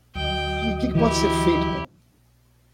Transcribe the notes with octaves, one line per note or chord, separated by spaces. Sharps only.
D2 F#3 D#5 G5
E3 E4 G4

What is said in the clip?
O que, que pode ser feito, Paulo?